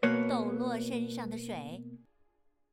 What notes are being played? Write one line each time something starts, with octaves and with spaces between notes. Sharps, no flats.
B2 A#3 B4 C#5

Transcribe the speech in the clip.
抖落身上的水。